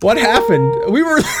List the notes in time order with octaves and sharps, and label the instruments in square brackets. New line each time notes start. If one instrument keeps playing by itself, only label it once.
[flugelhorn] A#4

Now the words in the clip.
What happened? We were